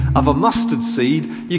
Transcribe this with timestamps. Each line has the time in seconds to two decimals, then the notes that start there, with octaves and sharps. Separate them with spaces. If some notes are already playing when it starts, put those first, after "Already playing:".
Already playing: D2 C3
0.16 C4
0.55 A#3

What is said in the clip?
of a mustard seed, you